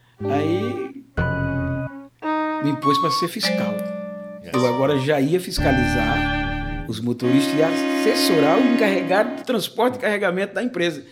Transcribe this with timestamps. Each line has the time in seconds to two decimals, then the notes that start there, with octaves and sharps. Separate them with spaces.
0.21 G#2 D4 G4
1.17 E1 F2 C3 F3 C#4 D#5 B5 F#6
2.23 D#4
2.82 C#6
3.43 F#3 G#3 D4 C5
4.54 A#4 D5 A#5 C6 D#6
5.58 D1 D2 A2 D4 G5
7.22 C#4 D#4 F4